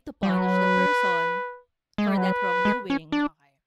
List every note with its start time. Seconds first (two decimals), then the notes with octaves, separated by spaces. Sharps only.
0.23 G3
0.29 F#3 B4
1.98 G#3
2.08 G3
2.18 F#3 B4
2.65 G#3
2.90 C#4
3.12 D4